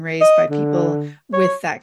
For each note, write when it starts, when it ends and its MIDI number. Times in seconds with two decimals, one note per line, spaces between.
0.21 0.43 75
0.50 1.10 50
1.33 1.55 73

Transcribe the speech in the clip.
raised by people with that